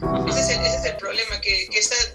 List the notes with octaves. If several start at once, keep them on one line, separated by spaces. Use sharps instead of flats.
C2 C3 E3 F#4
E5
E5
D#5